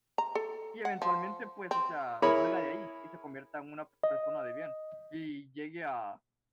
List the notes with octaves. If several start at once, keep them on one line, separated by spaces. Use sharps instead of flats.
A#5
A4
F#5
F3
C4
E4 G#4 A#4 C#5 B5
D#5